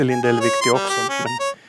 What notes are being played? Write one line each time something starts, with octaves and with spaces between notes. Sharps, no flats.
G#5
G#4
C#5
C6
G3
G4
C#4
A#5
C#5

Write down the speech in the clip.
är Lindell viktig också, men